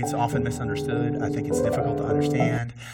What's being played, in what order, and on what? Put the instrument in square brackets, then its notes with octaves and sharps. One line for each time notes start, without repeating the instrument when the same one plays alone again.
[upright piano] D3 G5
E2
D3
D3
D3
E2 B4
C5
D5
E5
D3 F5
D3
E3 E5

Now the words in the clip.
it's often misunderstood. I think it's difficult to understand.